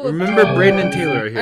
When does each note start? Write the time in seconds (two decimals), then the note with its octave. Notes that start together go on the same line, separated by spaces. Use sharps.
0.20 F5
0.28 G3 G5
0.46 C3 G#5
0.63 G3 G5
0.81 C#3 G5
0.98 C#3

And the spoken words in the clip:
Of Remember, Braden and Taylor are here.